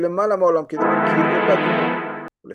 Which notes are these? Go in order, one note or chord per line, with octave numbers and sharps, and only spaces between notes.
D#3 F3 G#3 B3 E4 A4